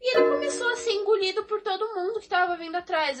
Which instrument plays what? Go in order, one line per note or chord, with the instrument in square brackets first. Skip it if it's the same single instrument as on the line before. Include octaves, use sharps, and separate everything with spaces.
[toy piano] D4 F#4 A#4 D#5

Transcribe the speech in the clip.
E ele começou a ser engolido por todo mundo mundo que tava vindo atrás.